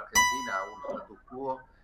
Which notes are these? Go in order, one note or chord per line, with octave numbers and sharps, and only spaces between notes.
B5